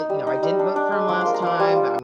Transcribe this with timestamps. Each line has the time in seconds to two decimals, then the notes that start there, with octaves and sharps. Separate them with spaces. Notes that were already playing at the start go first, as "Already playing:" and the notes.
Already playing: D#4
0.10 G3
0.27 D#4
0.43 G3
0.59 D4
0.76 D4
0.92 G#3
1.09 F3 D6
1.21 A#3 C6
1.34 A#5
1.42 F3 D6
1.60 G3
1.76 F4